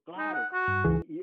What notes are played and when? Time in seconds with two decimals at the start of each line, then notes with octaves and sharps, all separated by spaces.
0.18 D#4
0.34 F#5
0.53 F#4
0.68 G2
0.85 C#2 E3 G#4